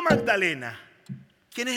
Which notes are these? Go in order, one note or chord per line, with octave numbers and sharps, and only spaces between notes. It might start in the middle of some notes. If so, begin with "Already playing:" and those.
A#2 D#3 C4 C#4 F#5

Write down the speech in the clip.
Magdalena. ¿Quiénes